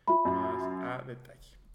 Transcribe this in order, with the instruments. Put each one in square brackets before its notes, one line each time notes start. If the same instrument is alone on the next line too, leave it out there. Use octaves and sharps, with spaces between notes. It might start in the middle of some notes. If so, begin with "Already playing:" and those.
[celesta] F4 E5 B5
[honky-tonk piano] F#2